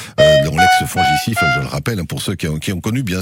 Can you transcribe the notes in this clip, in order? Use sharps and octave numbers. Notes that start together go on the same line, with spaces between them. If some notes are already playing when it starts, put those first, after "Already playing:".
D#5
F#5
F#5
F5